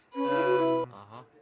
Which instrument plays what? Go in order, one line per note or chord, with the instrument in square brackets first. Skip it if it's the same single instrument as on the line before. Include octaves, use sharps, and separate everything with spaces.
[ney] C#4 [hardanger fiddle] B4
[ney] D4
E4
F#4
E4